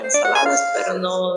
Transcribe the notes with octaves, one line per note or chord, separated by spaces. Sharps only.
C5
D5
F#5
G#5
F5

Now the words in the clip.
ensaladas, pero no,